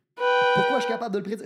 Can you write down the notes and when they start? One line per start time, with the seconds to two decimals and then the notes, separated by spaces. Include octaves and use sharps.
0.20 B4 G5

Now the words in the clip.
Pourquoi je suis capable de le prédire?